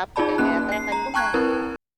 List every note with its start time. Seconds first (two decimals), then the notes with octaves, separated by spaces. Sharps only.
0.16 D#4 F4 G#4 D5 A5 B5
0.38 A#3 C#4 F#6
0.72 C7
0.92 A#5
1.14 G5 A5 C#6 F#6 G#6
1.34 C4 E4 A#4 B4